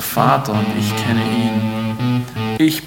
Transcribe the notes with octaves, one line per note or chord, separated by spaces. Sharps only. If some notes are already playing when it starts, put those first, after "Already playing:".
D3
C#3
A2
G#2
A2
G#2
A2
B2
A2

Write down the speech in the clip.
Vater und ich kenne ihn. Ich